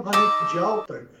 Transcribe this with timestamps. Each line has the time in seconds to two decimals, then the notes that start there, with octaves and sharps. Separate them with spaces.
0.13 D#4 A5 D6 E6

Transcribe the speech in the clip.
rally de alta,